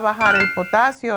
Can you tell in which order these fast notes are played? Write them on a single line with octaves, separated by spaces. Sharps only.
D7 F6 F#6 E7 C7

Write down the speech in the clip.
bajar el potasio.